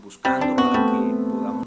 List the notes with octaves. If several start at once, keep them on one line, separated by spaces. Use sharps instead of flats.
G3 C4
C4 D4
B3 F#4
G3 A3